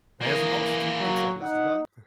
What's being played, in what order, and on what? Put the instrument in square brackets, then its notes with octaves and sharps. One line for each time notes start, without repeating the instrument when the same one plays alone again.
[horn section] E3 [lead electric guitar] A#3 G#4 [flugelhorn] A#4
[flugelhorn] F#3
[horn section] D#4 [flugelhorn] F#5